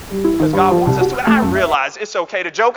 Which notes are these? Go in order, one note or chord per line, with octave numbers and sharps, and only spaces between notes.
G3
E4
D#3
G2
F3
C2
F#4
F6
A3
F#2
E5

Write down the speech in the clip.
because God wants us to. And I realize it's okay to joke.